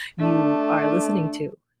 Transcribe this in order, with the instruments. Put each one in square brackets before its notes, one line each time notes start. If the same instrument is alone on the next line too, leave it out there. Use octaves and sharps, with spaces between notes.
[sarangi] A3 [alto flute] D4